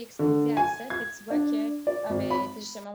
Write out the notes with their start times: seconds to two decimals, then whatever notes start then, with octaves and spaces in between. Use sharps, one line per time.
0.19 D3
0.57 G#5
0.90 G#6
1.30 D4
1.87 D5
2.10 G#1
2.30 B5